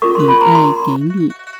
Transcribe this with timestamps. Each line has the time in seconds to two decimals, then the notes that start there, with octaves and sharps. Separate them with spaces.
0.02 C#4 F4 A#4 C#6
0.15 C6
0.28 B5
0.41 A#5
0.55 C6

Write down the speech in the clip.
与爱给你，